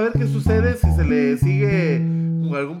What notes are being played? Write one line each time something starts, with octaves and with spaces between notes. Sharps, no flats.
C#3
F2
D#2
B3
C#3
E3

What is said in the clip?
ver qué sucede si se le sigue algún